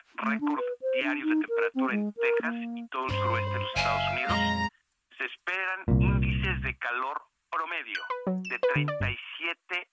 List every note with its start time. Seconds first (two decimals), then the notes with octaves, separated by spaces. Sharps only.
0.22 A3
0.41 D4
0.58 B4
0.82 C5
1.03 D4
1.22 D#4
1.49 A#4
1.75 C4
1.91 G#3
2.17 A#4
2.42 A#3
3.09 G2 C#4 C5 B5
3.76 F#1 E5 F5 G#5
4.29 F2 A#2 F#3 G#3 D#5 A#5
5.88 C2 A#2
7.95 F#6
8.10 B4
8.27 F#3
8.45 E7
8.63 B4
8.76 D3
8.88 D5
9.00 G1